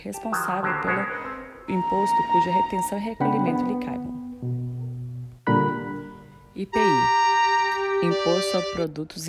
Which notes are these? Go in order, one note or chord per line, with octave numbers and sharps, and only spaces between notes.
G4 A5
D#3 F3 F#3
D3 D#3 F#3 A#3 G4 C5
B2 G#3 C#4 A#4 C5 C#5
A#4 B4 D#5
C4
A#5
C#3 B3 D4 F#5 G5 B5
B3
B2
A#2 D3 G3 A#4 B5 F#6
G4 A#5
D5